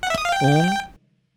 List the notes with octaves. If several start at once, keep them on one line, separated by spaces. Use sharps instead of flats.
F#5
E5
D#6
F5
G5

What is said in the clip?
Um,